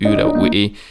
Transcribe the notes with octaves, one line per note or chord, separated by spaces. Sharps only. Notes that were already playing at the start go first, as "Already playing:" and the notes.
D4 D#5
D5
D#4 D#5
A#3